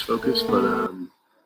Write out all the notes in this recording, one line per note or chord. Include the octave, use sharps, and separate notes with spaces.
A3 A#3
B3